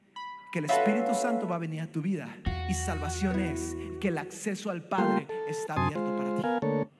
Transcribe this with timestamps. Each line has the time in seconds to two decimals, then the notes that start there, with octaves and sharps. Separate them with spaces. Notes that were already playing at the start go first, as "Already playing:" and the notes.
0.16 B5
0.69 C#4 F4 F#4 A4 B4 E5 F5
2.46 E2 F4 F#4
3.30 B3 E4
4.98 G3 A3 A#3 F4 G5 C6
5.29 A4
5.76 F#2 C3 G#5 A5 C6 D#6
5.95 G#3 F4 C5
6.44 B3 A#4 F5 G#5
6.62 D3 A3 A#3 A4 C#5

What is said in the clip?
que el Espíritu Santo va a venir a tu vida y salvación es que el acceso al Padre está abierto para ti.